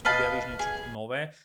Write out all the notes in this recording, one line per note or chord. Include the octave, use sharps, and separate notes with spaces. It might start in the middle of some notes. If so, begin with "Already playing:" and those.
B4 D#5 F5 A5
G#4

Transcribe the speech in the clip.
objavíš niečo nové,